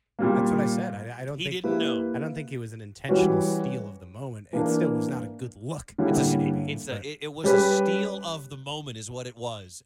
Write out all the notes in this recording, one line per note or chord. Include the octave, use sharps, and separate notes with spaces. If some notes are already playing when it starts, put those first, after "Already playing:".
A#2 G3 A#3
A#3 E4 G4 B4
E3 G3 C#4 F#4 C#5
E3 A#3 D4 A#4
D3 G3 A#3 C#4 E4
G3 C#4 G4 B4